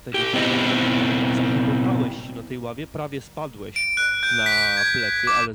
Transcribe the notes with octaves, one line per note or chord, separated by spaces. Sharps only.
E4 G4
B2 B3 C4 E4 D#5
D7
F#6
G6
B6
G#6
D6